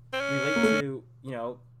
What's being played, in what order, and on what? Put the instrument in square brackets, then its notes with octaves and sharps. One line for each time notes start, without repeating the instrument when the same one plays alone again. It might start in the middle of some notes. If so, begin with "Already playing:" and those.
[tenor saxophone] C4
C#4
[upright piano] A#3
A3